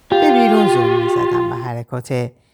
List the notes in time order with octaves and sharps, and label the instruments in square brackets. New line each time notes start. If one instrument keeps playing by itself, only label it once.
[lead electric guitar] F4 [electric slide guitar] G4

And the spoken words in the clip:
به بیرون زول می زدم و حرکات